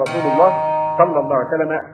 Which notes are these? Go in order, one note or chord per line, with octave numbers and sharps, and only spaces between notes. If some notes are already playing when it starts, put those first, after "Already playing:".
D#3 D#5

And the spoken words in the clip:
رسول الله صلى الله عليه وسلم